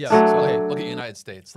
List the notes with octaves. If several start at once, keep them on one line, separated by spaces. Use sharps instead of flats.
F#3 A3 D4